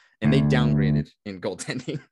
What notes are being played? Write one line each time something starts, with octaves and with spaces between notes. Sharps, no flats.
D2